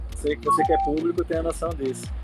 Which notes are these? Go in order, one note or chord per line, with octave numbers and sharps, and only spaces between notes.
C#6
G5
G5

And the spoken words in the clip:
Sei que você que é público tem a noção disso.